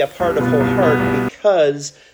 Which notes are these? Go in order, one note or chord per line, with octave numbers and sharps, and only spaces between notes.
C2
B2 B3 F4
C2
B2 B3 F4
C2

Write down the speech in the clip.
a part of Whole Heart because